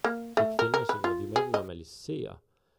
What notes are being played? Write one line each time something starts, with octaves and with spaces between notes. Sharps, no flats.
A#3
A3
A#4
A#4
B4
F4
G#4
D#5